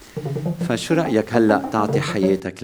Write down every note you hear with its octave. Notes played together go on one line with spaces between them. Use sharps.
D#3
C#3
D#3
F3
F3
C#4
C4
A#3
C#4
C4
A3
C#3
D#3
F3
F#3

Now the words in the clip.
فشو رأيك هلأ تعطي حياتك